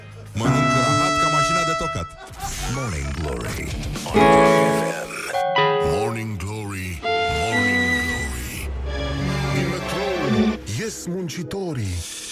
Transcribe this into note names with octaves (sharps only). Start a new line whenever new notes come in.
C#2 B2 E5
D3
E3 A3 C#4 G#4
C#5 F#5 G5
G#4 B5
A4 F5
B3 B6
C#3 D5 G#6
C#3 F#3 D6 C7
C5 C#5 E5 G5 A5
G#3 A3 F#4 D6 A6